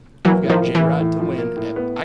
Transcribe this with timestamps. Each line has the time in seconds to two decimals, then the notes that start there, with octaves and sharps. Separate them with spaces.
0.25 E3 F#3 A#3
0.43 A2
0.50 D#3 F3
0.62 A#3
0.75 E3
0.81 A2
1.00 A2
1.20 F3
1.38 A#3
1.56 A2
1.76 B3